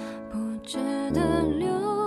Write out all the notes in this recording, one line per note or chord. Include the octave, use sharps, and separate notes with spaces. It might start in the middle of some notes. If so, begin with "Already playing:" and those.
D#2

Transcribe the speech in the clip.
不值得留